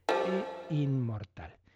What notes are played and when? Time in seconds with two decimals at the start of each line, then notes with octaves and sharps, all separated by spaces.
0.09 F3 G3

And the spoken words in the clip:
e inmortal.